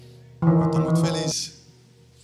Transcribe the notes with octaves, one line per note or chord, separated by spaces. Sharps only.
E3
D#3
D#3
D#3
E3
D#3